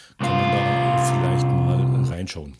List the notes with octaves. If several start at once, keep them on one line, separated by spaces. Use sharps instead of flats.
C2 F4